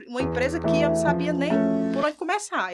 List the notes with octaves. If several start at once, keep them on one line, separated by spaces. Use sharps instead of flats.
E2
E3 A3 E4
F3
A3 C#4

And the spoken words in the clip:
uma empresa que eu não sabia nem por onde começar.